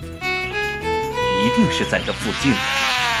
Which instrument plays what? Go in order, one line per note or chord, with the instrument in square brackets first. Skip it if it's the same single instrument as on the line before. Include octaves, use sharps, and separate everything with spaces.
[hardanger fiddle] F#4
G#4
A4
B4